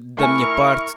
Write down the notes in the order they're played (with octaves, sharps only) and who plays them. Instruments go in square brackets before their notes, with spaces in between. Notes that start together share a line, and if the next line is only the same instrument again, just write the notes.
[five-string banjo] A3 G#5 [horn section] E4 A#4 [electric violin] C#6